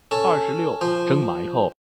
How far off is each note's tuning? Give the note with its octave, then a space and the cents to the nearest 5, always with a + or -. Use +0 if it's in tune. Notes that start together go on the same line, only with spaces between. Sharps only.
C#4 +0 A4 +5
F3 -5 C5 +0